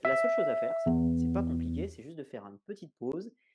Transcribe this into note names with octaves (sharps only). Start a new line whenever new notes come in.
E5
E2